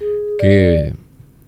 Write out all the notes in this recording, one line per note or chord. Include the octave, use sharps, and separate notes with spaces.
G#4
D5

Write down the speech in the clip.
Que